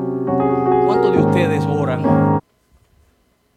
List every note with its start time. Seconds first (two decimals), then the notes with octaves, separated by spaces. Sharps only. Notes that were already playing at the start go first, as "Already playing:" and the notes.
Already playing: C3 F#3 C#4
0.27 C3 F#3 C#4 F#4
0.40 G#4
0.49 F#4
0.66 F#4
0.72 G#4
0.93 A#4
1.16 G#2 D#3 A#3 C#4
2.04 G#2 D#3 A#3 C#4